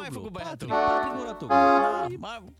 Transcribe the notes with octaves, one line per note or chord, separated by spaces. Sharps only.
A3 D4 F#4
C#4 F4 G#4